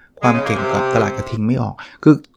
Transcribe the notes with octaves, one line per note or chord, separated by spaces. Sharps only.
G#3
C#3
A#3
C3